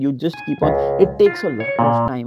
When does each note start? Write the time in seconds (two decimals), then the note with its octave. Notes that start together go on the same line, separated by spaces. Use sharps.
0.33 G#5
0.63 C#2
1.26 F4
1.60 C#5
1.79 A#2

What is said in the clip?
You just keep on it takes a lot of time.